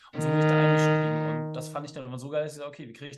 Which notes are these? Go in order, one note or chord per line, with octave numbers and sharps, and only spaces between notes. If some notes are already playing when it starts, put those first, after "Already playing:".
D#3